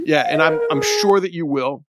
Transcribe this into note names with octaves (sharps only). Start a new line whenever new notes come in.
F#5
F5
D#5
B4
A#4
A#4
G#4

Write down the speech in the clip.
Yeah, and I'm I'm sure that you will.